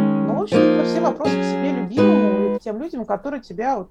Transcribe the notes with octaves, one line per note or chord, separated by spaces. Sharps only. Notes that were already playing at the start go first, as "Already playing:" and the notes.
Already playing: D#3 G#3 C#4
F3 A#3 D#4
F#3 C#4 G#4
G#3 D#4 F#4 B4